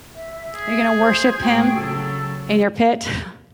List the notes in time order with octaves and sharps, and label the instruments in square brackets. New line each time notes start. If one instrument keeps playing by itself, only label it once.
[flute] E5
[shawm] G#4
[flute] C5
[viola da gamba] A2 F#4 [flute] G5
[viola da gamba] C#3 F#3 [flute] A4